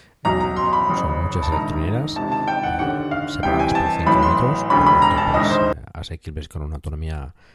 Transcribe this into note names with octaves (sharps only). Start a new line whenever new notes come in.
B1 B2 A#5
A#5
C6
B5
F#1 F2 C#3
A5
A#1 G#2 D#3 A#5
C#2 C3 D#3 A5
A5
G5
F#5
D#2 D3 F#5
F5
C2 C3 E3 G5
G#5
A5
B1 A2 E3 B5
C6
E1 D2 C#3 B5
B5
A#5
A5
A#1 G#2 D#3 D#5
C5